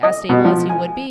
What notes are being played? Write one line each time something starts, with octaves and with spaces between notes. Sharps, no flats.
D#5
B2
F3
G#5